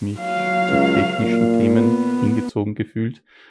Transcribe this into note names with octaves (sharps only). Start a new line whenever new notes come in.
F#3 F5
C#2
A#2
B3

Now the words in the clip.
mich zu technischen Themen hingezogen gefühlt